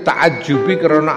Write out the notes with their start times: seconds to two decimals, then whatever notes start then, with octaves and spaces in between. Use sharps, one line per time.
0.16 C#7
0.54 G4
0.69 B4
0.88 D#4